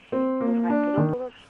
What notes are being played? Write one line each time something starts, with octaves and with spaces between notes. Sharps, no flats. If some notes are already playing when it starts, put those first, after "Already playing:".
C4
A#3
D4
D#3